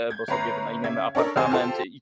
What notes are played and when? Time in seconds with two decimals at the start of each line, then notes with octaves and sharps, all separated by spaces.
0.10 G6 G#6
0.28 G1 C#4 B4 A#5 C7
0.84 C#3 E5 G#6
1.15 C#4 D4 A4 A#4
1.36 F#1 D#2 C3 G#4 C5 G#5
1.51 F4 G4 A4 C5